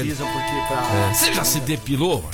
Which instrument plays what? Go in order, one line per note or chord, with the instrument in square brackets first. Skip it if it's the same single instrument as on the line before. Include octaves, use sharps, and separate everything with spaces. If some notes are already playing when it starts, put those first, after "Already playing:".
[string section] E4 [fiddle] A5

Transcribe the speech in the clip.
precisam porque pra... É. Você já se depilou?